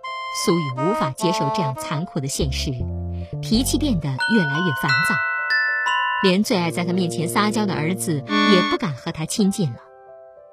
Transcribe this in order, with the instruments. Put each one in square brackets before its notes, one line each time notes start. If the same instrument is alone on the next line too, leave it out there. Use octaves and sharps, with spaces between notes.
[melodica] C6
D#4
A3
D#4
[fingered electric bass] C#2
F2
D3
F#1
[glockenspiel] A#5 F#6 G7
C6
E6 F#6 B6 E7
A6
B5 C6 F7
[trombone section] A#2
[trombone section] G#3 [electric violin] D4 C#6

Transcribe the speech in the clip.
苏雨无法接受这样残酷的现实，脾气变得越来越烦躁，连最爱在他面前撒娇的儿子也不敢和他亲近了。